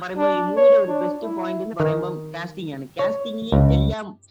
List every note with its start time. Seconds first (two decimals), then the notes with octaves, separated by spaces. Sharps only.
0.18 D4
0.57 C#5
0.88 D4
1.23 E4
1.80 D#3
2.99 C#5
3.52 C#2